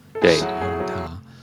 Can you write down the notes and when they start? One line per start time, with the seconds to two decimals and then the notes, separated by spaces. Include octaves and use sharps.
0.15 A4
0.22 A2 G#4
0.41 F#3 F#4
0.61 A2 G#4
0.80 F#3